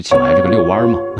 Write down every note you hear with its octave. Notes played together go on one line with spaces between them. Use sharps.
B3 C#5
F4
F4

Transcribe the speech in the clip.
起来这个遛弯嘛，